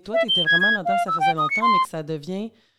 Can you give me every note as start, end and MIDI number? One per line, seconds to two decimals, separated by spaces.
0.13 0.23 76
0.28 0.43 103
0.46 0.57 92
0.60 0.75 92
0.85 1.03 77
1.07 1.19 88
1.20 1.31 79
1.38 1.50 87
1.50 1.59 97
1.62 1.82 84